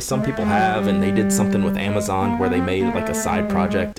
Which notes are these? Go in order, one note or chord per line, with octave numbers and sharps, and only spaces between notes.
G#3
A3
G#3
F#3
G3
G#3
A#3
B3
C4
A#3
A3
A3
A3
G#3
G3
G#3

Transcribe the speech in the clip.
some people have, and they did something with Amazon where they made like a side project,